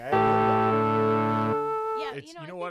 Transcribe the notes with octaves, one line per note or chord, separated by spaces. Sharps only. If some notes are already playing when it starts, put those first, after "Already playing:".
A2 G4 A4
D3